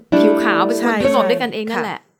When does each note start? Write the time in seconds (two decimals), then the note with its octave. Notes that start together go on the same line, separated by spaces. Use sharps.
0.12 G3 A3 D4 E4
1.00 A3 C#5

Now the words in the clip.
ผิวขาว เป็นคนใช่ยุโรปใช่ด้วยกันเองนั่นค่ะแหละ